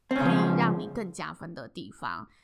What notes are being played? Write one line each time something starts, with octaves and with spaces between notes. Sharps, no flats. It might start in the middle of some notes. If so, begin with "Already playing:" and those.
C#3 F3 G#3 C4 C#4